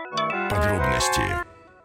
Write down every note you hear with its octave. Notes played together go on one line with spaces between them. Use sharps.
G2 D#3 A3 C#6
G3 F4 F#5
G#3
B4 C5 E5 F#5 A#5 C6
F#4 C5 G#5 A5 C6 C#6
F4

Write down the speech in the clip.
Подробности